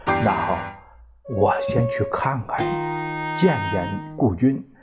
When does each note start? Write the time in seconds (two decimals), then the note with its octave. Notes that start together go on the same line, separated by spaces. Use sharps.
0.07 E2 G2 G3 G5 D6 C7
1.27 C#5
2.58 D#3 D#4 F4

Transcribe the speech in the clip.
那好，我先去看看。见见顾军，